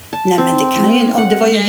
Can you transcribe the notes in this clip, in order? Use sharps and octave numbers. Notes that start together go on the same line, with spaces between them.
A5
C4
F#5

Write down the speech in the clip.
Nej, men det kan ju om Det var ju Mm.